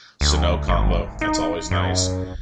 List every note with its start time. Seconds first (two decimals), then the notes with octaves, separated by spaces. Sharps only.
0.21 D2
0.68 G#1
1.21 D#4
1.71 F#2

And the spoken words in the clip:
Sano combo. That's always nice.